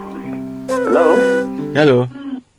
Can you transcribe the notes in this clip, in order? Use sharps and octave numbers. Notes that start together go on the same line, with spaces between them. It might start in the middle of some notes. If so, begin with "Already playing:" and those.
Already playing: G3
C3
C4 C5
B4
A4
B4
G3
D3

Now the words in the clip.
Hello. Hello.